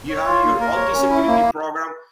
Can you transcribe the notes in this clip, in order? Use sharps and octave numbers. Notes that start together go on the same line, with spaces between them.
C#5
F4
A#3
A#4
C#5
C#4
E4
A#3